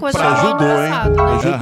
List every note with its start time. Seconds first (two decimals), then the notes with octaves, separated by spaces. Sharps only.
0.21 E5 G5 A5 C6 D6 F6
0.39 D5 A5 C#6
0.58 D#5 G5 G#6
0.70 E5 G5 F6
1.02 A1 E2 D3 G#4
1.17 E5 F5 G5 B5 C#6 E6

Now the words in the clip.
coisa prazo. do ano Ajudou, hein? passado, né? Ajudou